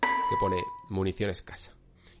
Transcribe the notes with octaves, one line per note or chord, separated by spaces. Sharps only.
B5